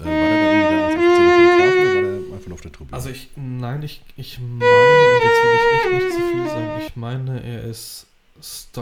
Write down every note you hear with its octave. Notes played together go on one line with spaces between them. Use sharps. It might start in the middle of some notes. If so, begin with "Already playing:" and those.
D#4
F4
F#4
B4
A#4
F#4
F4
D#4